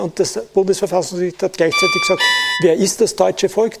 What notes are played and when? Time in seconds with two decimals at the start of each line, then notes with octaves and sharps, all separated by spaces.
1.72 D6
2.18 B5 A6